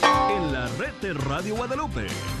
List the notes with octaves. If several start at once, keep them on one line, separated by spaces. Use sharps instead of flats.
C4 D4 G5 C#6